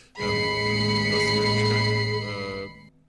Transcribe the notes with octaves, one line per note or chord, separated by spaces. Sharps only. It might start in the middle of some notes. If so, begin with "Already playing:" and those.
A1 D#2 G#3 G#4 B5 C7 C#7